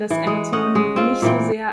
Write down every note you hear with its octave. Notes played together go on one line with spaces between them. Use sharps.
E3
G#3
C#4 D#5 F#5
G#3
C4 F4
A#2 E3 G5